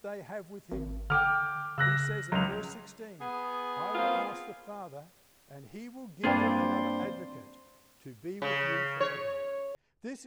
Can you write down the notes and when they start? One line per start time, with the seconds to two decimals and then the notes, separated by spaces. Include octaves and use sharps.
0.72 G#1
1.10 D3 G5 D6 F6
1.78 C#3 E6 F#6 A#6
2.32 C#2 F#3 F7
3.20 B3 G#4
3.95 A#3 C4 F4
6.24 G2 A#3 C4 D4 F4 G#4 C5 D5
8.42 C#3
9.00 C#5